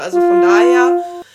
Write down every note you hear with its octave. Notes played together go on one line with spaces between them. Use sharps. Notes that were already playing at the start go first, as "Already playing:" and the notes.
F4